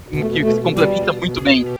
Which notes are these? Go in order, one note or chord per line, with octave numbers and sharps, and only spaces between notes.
B2
A3
B2
B2 A3
B2
B2 G3
B2
B2
B2
B2
B2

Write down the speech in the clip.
que se complementa muito bem.